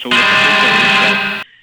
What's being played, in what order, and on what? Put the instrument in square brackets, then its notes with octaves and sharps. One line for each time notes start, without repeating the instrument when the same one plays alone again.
[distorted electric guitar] G3 G#3